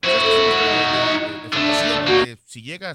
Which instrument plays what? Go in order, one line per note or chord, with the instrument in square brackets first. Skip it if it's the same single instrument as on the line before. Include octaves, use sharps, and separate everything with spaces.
[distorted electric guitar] E4 F#4 [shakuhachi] C5
[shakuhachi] A4
D#4
[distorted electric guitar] D3 A3 [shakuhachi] D4
[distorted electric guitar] A#3 D#4 [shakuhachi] F#4